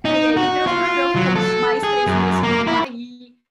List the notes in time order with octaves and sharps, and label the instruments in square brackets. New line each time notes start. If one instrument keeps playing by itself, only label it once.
[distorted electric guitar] D#4
F#4
F4
F#3
A4
G#4
F#2
A#3
E4